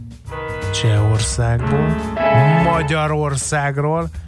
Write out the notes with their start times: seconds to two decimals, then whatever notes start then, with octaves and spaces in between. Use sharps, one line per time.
0.29 D#3 B4
1.59 F#2 G#3 A3
2.17 C#3 G#3 A4 E5 G#5 B5